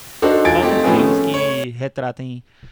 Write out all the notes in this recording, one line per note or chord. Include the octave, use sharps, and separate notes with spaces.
D4 D#4 F#4 A4 C5
E1 F4 G#5 G#6 A6 D7
A3 C4 D#4 G4
A2 F3 B3 C#4 G#4
A3 C#4
C#5